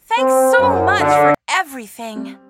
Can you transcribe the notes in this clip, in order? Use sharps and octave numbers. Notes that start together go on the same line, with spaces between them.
C4
F#2
D3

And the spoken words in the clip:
Thanks so much for everything.